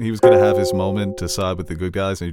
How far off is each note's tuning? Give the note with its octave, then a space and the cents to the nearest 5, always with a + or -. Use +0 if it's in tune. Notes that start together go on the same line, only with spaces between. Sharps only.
F#4 -10 C5 +10 G5 -15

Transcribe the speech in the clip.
He was going to have his moment to side with the good guys, and he